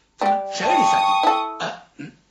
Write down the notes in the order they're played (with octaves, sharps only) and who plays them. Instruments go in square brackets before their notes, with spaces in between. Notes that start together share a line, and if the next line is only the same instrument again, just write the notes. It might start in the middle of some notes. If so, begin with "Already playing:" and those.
[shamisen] G3 G4
[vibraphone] G5 A5 [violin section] C#6 D#6
[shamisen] E4 A4